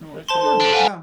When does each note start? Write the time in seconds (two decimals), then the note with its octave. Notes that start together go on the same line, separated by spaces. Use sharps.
0.29 C5 A5 C6
0.43 A4
0.60 D4 G4
0.73 G3 B4 F5 F#5 G#5